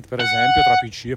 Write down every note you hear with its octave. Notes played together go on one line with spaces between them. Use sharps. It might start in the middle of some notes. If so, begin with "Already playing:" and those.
F#5